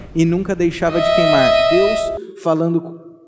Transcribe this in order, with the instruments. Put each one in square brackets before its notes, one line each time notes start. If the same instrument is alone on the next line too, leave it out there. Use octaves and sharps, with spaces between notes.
[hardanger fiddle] D#5 E5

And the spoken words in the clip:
e nunca deixava de queimar. Deus falando